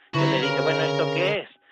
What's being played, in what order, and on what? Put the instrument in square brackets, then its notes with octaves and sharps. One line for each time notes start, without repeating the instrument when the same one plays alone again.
[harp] D3 D4 B4 [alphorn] E4 [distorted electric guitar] F#4 A#5
[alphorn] C#3 [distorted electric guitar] A#4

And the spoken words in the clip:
yo le dije, bueno, ¿esto qué es?